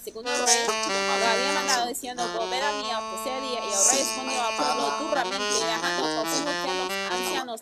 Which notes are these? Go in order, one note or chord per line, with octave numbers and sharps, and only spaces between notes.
B3
A#3
A3
G3
F3
F#3
G#3
A3
F3
F#3
G3
G#3
E3
F3
D#3
E3
F3
F#3
G3
F#3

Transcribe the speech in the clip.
según el rey, lo había mandado diciendo, volved a mí al tercer día. Y el rey respondió al pueblo duramente, dejando el consejo que los ancianos